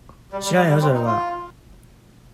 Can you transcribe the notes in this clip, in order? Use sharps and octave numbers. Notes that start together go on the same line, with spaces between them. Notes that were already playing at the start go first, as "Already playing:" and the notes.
G3
G3
G3
G3
C4
D#4
F4